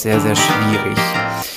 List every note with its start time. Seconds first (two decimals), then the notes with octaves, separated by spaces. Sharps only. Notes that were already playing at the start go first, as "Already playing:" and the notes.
0.13 D3 E3
0.35 C4 D#4 E4 G4 D#5
0.48 D#3 G3 B3 G4 F5
0.73 A#4 D5
0.97 F3 A#3 G4 C5 D#5 F5
1.14 A2 C4 F4 A#5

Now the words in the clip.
sehr, sehr schwierig.